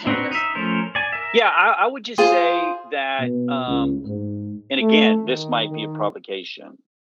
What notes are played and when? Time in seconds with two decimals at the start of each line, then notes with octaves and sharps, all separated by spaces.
0.07 C4 D4 D#4 F#4 B4
0.31 D#4 E5
0.55 F3 A3 C#4 A#4 C5
0.95 D5 G#5
1.12 A#4 E5
2.18 F4 G#4 C5
3.19 B2
3.67 C#2
4.06 G#2
4.80 A3
5.27 D#3
5.71 D#3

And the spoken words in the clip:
tenuous. Yeah, I, I would just say that, um, and again, this might be a provocation.